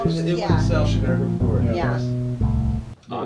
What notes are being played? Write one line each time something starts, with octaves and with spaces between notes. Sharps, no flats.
E3
G#1 G#2 C3 E3
A#2 F3
A1 F#2 B2
B2
D1 C2 A2